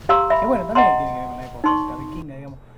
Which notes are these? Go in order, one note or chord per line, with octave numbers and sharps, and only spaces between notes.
G4 F5 A#5 C6 E6
E5 B5
D#5 F#5 A#5 C6
D#4 C6 C#6